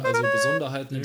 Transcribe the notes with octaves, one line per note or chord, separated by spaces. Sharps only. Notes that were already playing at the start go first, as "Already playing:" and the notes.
C5
A#4
C#5